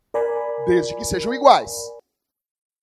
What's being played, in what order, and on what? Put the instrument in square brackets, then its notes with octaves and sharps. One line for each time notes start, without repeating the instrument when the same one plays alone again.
[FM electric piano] A#4 D5 G#5 B5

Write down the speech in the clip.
desde que sejam iguais.